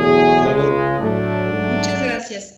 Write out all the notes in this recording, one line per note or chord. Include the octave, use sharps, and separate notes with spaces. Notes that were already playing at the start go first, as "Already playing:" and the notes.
Already playing: E2 B2 F#3 A3 G#4
C#2 C#3 G#3
A2 F#3 A3 D4
G#2 F#3 A3